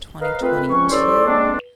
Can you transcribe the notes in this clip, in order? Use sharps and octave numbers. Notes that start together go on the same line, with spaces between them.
A#4 B4 D#5 F5
A3 C4 F4 B4
C#2 F3 C#4 C#6
C#4 E4 A4 C5 D5
G#3 A#3 C4 D4